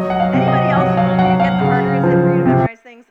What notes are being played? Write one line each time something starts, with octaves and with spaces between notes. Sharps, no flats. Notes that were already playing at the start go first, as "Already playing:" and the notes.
Already playing: F#3 D#5
F#5
F5
C3
D#5
F#3 F#5
F5
F#3 F#5
F5
C#3
F3
C3